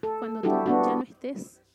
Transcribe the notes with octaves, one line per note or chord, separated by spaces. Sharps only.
A4
G3 D4 E4 F#4 G4 A4
B3 D4 F#4